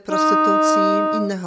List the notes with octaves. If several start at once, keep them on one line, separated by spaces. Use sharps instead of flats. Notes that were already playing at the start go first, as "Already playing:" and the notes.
D#4